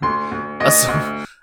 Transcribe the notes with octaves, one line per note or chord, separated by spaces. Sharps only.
D2 C6
D2
D2 D#5
D2